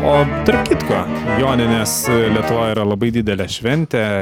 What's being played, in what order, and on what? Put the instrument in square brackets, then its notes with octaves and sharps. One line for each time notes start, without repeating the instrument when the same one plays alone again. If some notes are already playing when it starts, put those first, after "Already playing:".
Already playing: [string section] D2 D3
[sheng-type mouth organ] G#4 C#5 F#5
E4
G4 B4 D#5 F#5
[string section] D#2 D#3 [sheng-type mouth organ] A3
[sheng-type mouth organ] C4 D#4 G#4
[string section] D#2 D#3 [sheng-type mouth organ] D4
[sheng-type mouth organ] G4 B4 E5
C#4
F4 G#4
A#3
D4 F4 A4 C#5
[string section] D#2 D#3 [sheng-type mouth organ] C4
[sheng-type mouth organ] D#4 G4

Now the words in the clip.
O tarp kitko, Joninės Lietuvoje yra labai didelė šventė